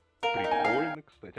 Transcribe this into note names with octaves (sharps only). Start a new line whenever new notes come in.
A#4 F5
G5
D#4
G#5
G5
F5 G#5